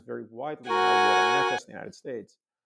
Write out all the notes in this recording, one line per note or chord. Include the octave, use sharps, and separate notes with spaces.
F#4 A#4 F#5 G#5